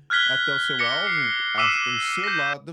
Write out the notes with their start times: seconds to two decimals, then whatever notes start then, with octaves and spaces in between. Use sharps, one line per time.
0.10 F6 F#6 G#6 B6 G7
0.79 D6 A#6 C#7 G7
1.07 C7
1.58 D6 E6 B6 C7 D#7 E7
2.24 G6 A#6